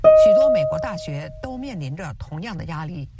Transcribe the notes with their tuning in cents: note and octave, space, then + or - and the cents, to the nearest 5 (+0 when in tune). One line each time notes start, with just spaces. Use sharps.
D#5 +10